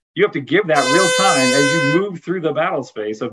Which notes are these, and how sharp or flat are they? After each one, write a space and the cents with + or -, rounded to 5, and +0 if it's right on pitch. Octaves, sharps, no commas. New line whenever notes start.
C5 -45